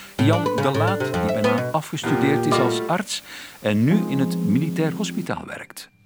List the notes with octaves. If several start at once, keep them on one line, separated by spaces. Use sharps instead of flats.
A2
D4
B4
C#3
A2
D4
C3
F2
E5
B3
B2
E2 A#2 F3 G4
G3 A3 F4 F#4 D#5 D6
F3 G#3 B3 C4 D#4 F4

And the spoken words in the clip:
Jan de Laat, die bijna afgestudeerd is als arts en nu in het militair hospitaal werkt.